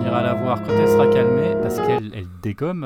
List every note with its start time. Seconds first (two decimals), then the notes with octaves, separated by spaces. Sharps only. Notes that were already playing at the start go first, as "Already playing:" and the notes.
Already playing: G#2 F3 E4
0.69 G#2 F3 A#4
1.57 A#2 F#3
1.78 G#4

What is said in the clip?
ira la voir quand elle sera calmée, parce qu'elle elle dégomme.